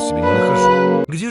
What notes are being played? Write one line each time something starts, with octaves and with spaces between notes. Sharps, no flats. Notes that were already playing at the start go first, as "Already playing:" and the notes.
Already playing: A#3 D4
F#3 B4
C#3 B4
A#3